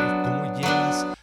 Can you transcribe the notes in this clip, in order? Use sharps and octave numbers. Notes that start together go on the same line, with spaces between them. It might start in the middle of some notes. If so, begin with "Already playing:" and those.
Already playing: F#3 B3 D4
F#3 B3 D4